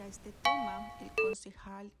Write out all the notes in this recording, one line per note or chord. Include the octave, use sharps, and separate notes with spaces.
F5 G#5 C#6
A4